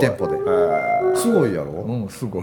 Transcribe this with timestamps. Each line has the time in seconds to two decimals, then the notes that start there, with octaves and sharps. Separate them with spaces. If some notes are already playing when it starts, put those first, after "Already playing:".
0.18 G4
0.42 G#4
0.69 F5
1.00 F#4
1.27 A#4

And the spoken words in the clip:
1店舗で。えー。すごいやろ、うんすごい。